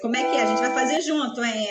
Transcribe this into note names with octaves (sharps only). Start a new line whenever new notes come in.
E4 B4 G5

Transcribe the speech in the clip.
Como é que é? A gente vai fazer junto, hein?